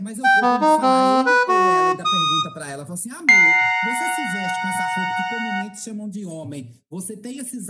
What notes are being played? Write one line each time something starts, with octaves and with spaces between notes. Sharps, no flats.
G5
B3
D#4
C4
B4
F#4
D#6
F#5 A#5 C7